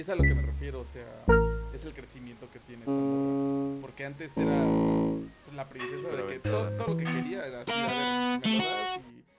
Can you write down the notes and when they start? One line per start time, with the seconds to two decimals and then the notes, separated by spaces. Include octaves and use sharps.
0.19 C#2 B6
1.28 A1 A#4 A#5 F6
2.87 C#3
4.36 A1
5.80 F#4
6.45 G#2 C5
6.87 E3
7.06 B3
7.69 A#4 F5
7.88 B3
8.45 A3
8.59 F#4